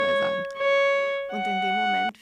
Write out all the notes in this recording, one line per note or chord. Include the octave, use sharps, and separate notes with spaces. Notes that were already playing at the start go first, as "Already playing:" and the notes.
Already playing: C#5
C#5
F#5